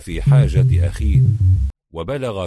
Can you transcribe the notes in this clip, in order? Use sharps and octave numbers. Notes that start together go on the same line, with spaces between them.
F#1
C#3
B1
C3
F2
E1
C#2
C3
G#2
F#2
C2